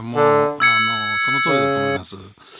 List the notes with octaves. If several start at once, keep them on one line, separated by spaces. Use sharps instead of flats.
D3
E6 G#6 C#7
C#3